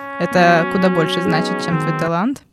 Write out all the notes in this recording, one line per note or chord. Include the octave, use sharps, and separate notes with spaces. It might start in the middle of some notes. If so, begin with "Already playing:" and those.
Already playing: C#4
F#3 B3
F#3
B3 D#4 G#4
D#3 C4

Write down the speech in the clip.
это куда больше значит, чем твой талант.